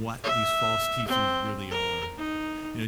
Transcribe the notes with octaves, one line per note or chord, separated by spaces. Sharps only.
E5
C4
A#4
D#4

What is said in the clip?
what these false teachers really are. You know,